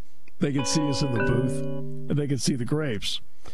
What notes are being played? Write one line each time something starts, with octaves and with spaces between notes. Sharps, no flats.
C#4 B4
D3 B3 G4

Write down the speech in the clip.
they could see us in the booth, and they could see the grapes.